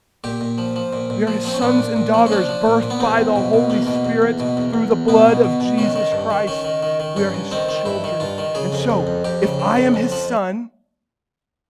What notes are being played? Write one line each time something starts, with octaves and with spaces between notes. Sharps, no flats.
A#2 G4
A#2
F3
F3
A#2
A#2
F3
F3 C4
C#4
A#2 D4
A#2
A#2
F3
C#4
F3 D4
F3
A#2
A#2
B3
E2 C4
E2
B2
B2
E2 A#3
B2
E2
E2
B2
E2
E2
E2
B2 B3
B2
B2
B2
D#3 C#4
D#3
G2
D#3
D#3 C#4
D#3
D#3
D#3
G2 C#4
G2
D#3 C4
D#3
G2 E4
D#3
G2 F4
D#3
C#3 G#4
F2
F2
F2
F2 G4
C#3
C#3
F2
F2
F3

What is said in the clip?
We are his sons and daughters, birthed by the Holy Spirit through the blood of Jesus Christ. We are his children. And so, if I am his son